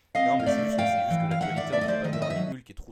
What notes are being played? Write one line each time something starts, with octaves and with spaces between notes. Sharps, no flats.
C4 D#5 F5
F5
A3 D5 E5
A2 F5 G5
E3
F5
D#3 E5 F#5
D5 E5
A3 D5 E5
D#5
C5 D5
D#3 D#5
E5
D#5
E5
F#3